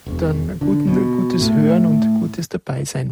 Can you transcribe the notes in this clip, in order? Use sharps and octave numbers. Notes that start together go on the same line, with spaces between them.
E1
D3
B2
A2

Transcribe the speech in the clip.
dann guten, gutes Hören und gutes Dabeisein.